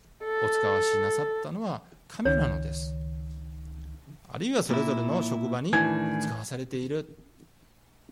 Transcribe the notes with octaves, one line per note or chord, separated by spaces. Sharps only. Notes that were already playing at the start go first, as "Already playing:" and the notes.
A4
C#2 D#3 C#5
A#2 E4
A2 D#3 E3 D4 G#5 G#6